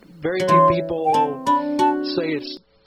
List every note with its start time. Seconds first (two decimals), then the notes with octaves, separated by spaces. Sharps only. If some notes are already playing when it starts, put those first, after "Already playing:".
0.40 F#3
0.48 E3 C6
1.05 G5
1.13 C4 A5
1.47 D4 B5
1.79 F#4 A5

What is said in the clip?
very few people say it's